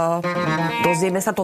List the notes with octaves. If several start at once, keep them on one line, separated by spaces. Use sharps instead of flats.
F3
F3
D#3
E3
A#3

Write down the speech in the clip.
Dozvieme sa to